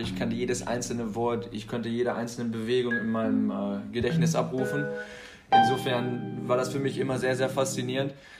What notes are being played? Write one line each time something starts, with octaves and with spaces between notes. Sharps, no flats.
D1 C#4
G#6
C4
E3
G#3 B4
B2 D#3 G3 G5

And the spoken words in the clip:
Ich kannte jedes einzelne Wort. Ich konnte jede einzelne Bewegung in meinem äh, Gedächtnis abrufen. Insofern war das für mich immer sehr, sehr faszinierend.